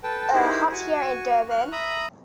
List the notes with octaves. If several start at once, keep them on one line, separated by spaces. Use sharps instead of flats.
A4 B4 G5 A5
D#4 E4 G4 G#4 A#4 C5
F#4 G#5 C#6
C#6 F6 F#6
E5 A#5 B5 D#6